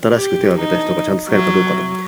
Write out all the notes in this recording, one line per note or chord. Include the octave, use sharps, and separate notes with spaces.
G4
D#4
F#3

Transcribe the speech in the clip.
新しく手を挙げた人がちゃんと使えるかどうかと